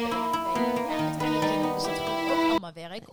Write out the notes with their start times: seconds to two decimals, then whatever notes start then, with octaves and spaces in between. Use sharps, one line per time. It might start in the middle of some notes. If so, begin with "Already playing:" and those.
Already playing: A#3
0.11 E4
0.33 E4
0.55 A#3 B3
0.76 A#3
0.88 D#4
0.99 D#3
1.20 D#4 B4
1.42 G3
1.63 B3
1.84 E4 G4
2.07 G4
2.29 B4